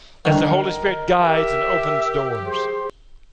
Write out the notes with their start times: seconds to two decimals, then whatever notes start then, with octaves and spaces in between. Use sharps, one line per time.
0.25 D3 D#3 A#4 D#5
1.21 G4 A#4 E5
2.45 G#4 C5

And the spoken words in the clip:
as the Holy Spirit guides and opens doors.